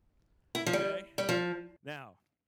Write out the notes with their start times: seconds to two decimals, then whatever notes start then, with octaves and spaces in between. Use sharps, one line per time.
0.55 E4
0.66 F3
0.73 G3
1.18 G3
1.29 F3